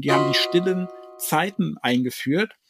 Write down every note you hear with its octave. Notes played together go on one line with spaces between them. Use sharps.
D#4 F4 F#4 C5 B5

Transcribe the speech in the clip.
Die haben die stillen Zeiten eingeführt.